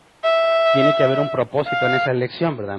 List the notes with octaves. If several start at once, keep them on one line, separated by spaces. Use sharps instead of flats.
E5
F5